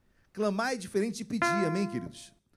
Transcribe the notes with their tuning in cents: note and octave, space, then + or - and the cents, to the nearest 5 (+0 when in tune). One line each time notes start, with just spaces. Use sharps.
F4 -25